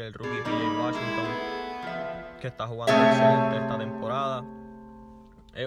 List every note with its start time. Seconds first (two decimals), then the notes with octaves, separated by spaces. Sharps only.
0.23 B2 G#4 D5
0.45 G3 A#3 D#4 B5
0.95 G#3 E4
1.23 A3 B3 G#4
1.82 F3 E5
2.87 C3 A3 G#4 C#5 E5